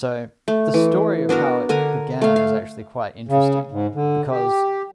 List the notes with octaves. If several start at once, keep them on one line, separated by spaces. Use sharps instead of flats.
A3
E3
B3 D4 F#4 A#4
D3 A#4 G#5 A#5
A3 F5
F5
C#3
G#2
D3
G4